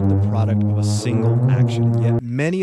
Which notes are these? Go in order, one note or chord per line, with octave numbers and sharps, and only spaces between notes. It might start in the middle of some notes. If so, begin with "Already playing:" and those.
Already playing: G2
G#2
A2
A2
A#2
B2
C3
B2
A#2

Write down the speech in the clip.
the product of a single action, and yet many